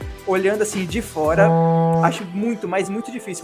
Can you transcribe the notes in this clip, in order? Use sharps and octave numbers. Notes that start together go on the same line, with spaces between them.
E3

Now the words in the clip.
olhando assim de fora, acho muito, mas muito difícil.